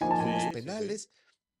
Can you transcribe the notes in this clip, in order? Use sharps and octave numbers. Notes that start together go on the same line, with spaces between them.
F3 A#3 D#4 G#5
A5
G#5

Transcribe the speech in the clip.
los penales?